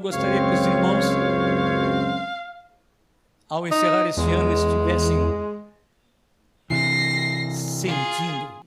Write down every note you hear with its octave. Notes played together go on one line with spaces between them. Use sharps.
C#2 F#2 C4 C#5 F5
D#4
E2 G#3
C3 E3 A#6 C7
F4 G#4